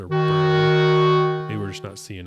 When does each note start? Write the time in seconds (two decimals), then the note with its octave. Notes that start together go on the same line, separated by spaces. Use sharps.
0.10 D#3 F#4